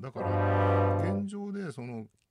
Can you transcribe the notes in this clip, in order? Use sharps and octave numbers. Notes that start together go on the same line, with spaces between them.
G2 B2 F3 G3